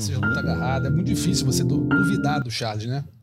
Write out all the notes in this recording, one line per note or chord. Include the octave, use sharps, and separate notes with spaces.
F1 F6
E2
B2
F1
D2
C3
F3
D2
C#3 F6
E1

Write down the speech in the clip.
seja na luta agarrada. É muito difícil você duvidar do Charles, né?